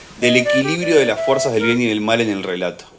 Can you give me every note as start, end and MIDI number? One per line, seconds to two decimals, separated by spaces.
0.22 0.42 75
0.45 0.62 74
0.64 0.75 67
0.82 1.11 74
1.16 1.46 76
1.59 1.72 70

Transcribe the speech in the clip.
del equilibrio de las fuerzas del bien y del mal en el relato.